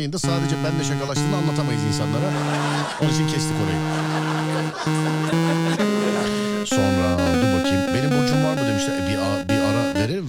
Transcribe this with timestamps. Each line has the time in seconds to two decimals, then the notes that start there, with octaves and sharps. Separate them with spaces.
0.24 C#3
1.16 D3
3.02 D#3
4.86 D#3
5.32 E3
5.79 G#3
6.72 C4
7.18 C#4
7.26 C4
7.34 B3
7.41 C4
7.64 C#4
7.88 C4
8.11 B3
8.33 C4
8.57 C#4
9.49 C#4
9.95 D4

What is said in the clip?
yayında sadece benle şakalaştığını anlatamayız insanlara. Onun için kestik orayı. Sonra dur bakayım. Benim burcum var mı demişler. E, bir, bir ara verelim